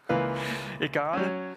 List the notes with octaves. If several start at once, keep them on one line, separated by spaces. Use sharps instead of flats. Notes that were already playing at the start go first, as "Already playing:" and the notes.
C#2 E3 A#3 B4 F5
F#3 C#4